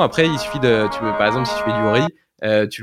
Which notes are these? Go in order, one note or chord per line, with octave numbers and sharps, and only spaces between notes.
G#3
A#3
G#3
G#3
G#3
G#3
A#3
C#4
D#4
G#3
A#3
A#3
G#3